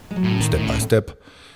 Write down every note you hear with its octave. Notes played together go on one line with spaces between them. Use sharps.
G#3
F#3
A2
C#3
D#3
A2 D#3
C#3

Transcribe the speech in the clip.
Step by Step